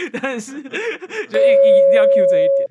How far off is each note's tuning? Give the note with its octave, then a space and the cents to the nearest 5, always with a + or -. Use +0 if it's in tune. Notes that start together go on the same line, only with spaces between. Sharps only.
C#5 -10